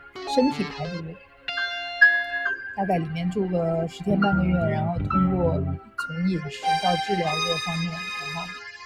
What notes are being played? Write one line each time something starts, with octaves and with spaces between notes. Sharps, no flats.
F#4
G#5
A5
D3
G#4
C5
F5
E3 B3
D#2 E3
A2 G3
A1 D2 G2
F1 C#2 F#3 C#4
F2 C#3
G5
D#6
D#6